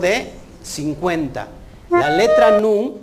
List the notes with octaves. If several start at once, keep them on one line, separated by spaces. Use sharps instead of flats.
F4
F#5
D#5